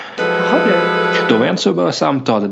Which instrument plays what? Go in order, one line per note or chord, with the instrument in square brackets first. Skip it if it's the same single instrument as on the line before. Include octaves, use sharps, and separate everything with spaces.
[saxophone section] F3 F#3 G#3 E4 A4 B4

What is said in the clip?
Jaha du. Då var jag inte så bra i samtalet.